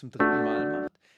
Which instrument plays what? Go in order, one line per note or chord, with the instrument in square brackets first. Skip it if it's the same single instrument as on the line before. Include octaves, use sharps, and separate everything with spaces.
[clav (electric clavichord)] A3 [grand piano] D4 F#4